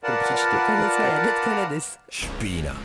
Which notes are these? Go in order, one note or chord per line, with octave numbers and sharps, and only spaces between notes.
F4 A#4 B4 D5 F#5 A5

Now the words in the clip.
Pro příště. Tak nicméně, Dead Kennedys. Špína.